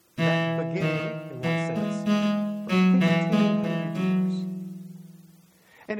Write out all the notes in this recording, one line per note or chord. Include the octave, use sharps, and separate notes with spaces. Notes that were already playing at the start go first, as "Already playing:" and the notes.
E3
D#3
E3
G#3
G#3
F#3
E3
G#3
E3
F#3